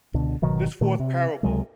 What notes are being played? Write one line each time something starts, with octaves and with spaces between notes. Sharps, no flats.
C#2 B2 D3
G#1 B2 D#3 F#3
A#2 D#3 A3
C3
C#2 C3 F#3 G#3